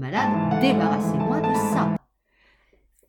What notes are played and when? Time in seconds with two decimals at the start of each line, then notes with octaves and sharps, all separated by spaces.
0.17 G#2 A5
0.34 E3
0.51 A3 F#5
0.69 G#2
0.86 G#2 G#5
1.03 E3
1.20 A3 A5
1.37 G#2
1.44 A5
1.55 G#2 B5
1.72 E3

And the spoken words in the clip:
malades, débarrassez-moi de ça.